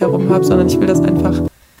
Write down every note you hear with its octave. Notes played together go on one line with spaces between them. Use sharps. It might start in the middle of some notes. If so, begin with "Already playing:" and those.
B4
C#3 A4
E3 F#4
D4
E2 E4
E2 E4
E3 D4
E2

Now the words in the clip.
herum habe, sondern ich will das einfach